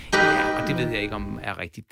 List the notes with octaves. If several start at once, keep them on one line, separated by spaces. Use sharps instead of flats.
D#4 G4 A#4 B4